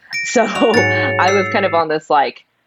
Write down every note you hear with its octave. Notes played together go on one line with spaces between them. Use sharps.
A#6 D7
F#4 F7
G#2 F#3 A6 C#7
E6 C7